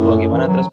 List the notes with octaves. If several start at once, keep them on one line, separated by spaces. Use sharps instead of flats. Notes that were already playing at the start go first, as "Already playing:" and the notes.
Already playing: F#2 A2
E3
F#3